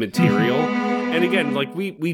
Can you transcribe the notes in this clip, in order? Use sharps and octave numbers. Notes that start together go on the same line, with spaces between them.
G#3 B3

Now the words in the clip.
material. and again, like we we